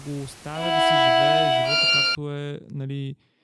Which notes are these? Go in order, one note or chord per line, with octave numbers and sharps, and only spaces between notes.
E4 F#5
F6 D7